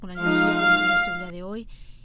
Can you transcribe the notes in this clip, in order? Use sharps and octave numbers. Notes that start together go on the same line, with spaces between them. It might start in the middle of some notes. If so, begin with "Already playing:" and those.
F3 G#3 D#4 F5
F5